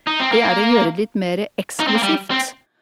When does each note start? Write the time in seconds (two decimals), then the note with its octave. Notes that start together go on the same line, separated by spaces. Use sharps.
0.07 D#4
0.20 C4
0.32 A#3
1.80 D#4
1.87 C4
1.95 A#3
2.03 G3
2.31 C4